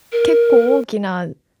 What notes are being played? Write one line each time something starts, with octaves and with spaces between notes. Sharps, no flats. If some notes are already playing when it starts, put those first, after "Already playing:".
A#4